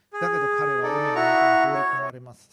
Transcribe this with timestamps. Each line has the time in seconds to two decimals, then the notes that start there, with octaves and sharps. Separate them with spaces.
0.13 G#4
0.83 D#4 A4 D5
1.15 E4 F#4 A#5 C#6
1.74 C#5